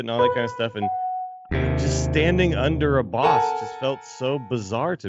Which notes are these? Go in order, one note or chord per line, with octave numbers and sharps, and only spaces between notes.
B4
F#5
D#2 C3
A4 A#4 F#5 G#5 A5